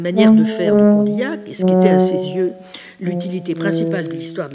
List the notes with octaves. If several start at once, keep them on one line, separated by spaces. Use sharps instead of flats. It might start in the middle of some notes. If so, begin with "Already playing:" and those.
A3
G#3
F#3
F3
E3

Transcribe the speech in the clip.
manière de faire de Condillac et ce qu'était à ses yeux l'utilité principale de l'histoire de